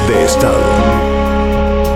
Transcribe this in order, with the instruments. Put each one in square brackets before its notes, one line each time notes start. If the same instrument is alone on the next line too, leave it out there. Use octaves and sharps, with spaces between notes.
[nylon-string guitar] C3 A#3 B3 [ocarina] C5
[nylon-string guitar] C#4
A2 F4